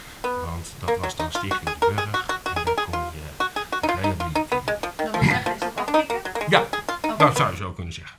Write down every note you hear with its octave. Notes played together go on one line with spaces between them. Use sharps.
B3
A#3
F#3
D#4
F4
F#4
G#4
A#4
G#4
F#4
F#4
F#4
G#4
A#4
G#4
F4
F#4
G#4
F#4
D#4
F4
D#4
F4
D#4
B3
G#3
F3
D#3
F3
F3
F3
F3
G#3
D4
D#4
A#3
F#3
A#3
G#3
A#3
G#4
F4
D#4
D4
B3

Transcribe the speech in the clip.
Want dat was dan Stichting de Burg. En daar kon je rehabiliteren. Dat wil zeggen, is dat afkicken? Ja, dat zou je zo kunnen zeggen.